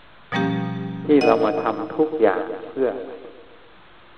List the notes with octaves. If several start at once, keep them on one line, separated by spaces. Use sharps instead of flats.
B2 F3 G3 A#3 C#4 G4
D#5 F#5